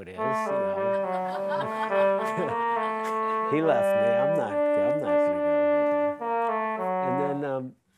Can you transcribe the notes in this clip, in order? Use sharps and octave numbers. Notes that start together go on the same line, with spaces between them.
A3
G3
G3
F#3
G3
A3
G3
A3
A#3
A3
G3
D4
D4
D4
A#3
A3
F#3